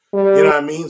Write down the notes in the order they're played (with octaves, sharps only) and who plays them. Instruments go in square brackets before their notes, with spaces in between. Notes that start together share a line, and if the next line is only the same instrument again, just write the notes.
[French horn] G3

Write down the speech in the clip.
You know what I mean?